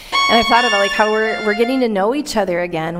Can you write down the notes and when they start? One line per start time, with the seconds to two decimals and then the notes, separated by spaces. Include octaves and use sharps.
0.12 C#6
0.55 A6 F7
1.25 F5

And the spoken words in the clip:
And I've thought about like how we're we're getting to know each other again.